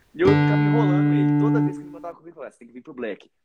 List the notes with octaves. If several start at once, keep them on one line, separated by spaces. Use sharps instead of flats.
D3 D4